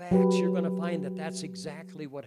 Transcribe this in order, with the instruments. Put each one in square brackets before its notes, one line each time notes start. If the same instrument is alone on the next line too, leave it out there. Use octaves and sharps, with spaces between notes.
[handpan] F#3 G4 B4